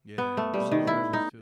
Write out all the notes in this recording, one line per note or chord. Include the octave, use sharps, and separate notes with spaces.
B3
A3
G3
D#3
E4
D#4